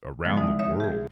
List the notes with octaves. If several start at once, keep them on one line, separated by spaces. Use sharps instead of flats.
G1 D3 F3 G#3
C2 G#3 D#4
C#5 E5 D#6
G4 G#4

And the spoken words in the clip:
around the world